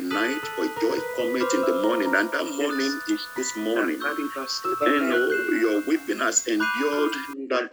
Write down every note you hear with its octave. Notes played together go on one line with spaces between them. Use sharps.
A4 D#6 F#6 B6 D#7 F#7
A4
A#4
A#4
B4
B4
C5 B5 D6 F6
E5
A#5
A#5
D#6 F#6 A6
B5
C#6 E6 G6
E6
E6
F6
F#6
F#6 G6 C7 E7
B5 D6 F#6 G6 C7 D#7
F6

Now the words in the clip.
night, but joy cometh in the morning. And that morning is this morning. You know, your weeping has endured that